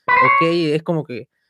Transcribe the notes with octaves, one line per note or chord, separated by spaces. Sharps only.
B4
C5
C#5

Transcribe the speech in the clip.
ok, es como que